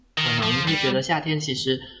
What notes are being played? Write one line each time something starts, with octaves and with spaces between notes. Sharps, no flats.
D#3
F3
G3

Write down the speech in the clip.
可能会觉得夏天其实